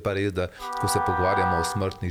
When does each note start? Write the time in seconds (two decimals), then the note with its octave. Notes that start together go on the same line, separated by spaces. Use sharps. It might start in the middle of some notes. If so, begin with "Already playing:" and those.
0.60 A#3 B3 G4 G5